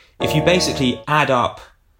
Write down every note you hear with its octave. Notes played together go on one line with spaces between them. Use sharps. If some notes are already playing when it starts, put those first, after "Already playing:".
D#2 D#3 F3 C#5 D5 F5 A5